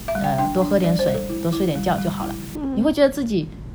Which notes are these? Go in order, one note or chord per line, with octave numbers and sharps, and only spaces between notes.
E5
G3
G5
D4 G5
D4
G3 D5
C5
G3
A4
E4
E4
G3
G3
E4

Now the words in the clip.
呃多喝点水，多睡点觉就好了。你会觉得自己